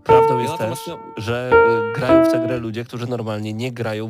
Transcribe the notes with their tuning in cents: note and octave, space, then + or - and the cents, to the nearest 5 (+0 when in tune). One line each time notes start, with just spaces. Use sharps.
A4 +40
A#4 -15
E4 -15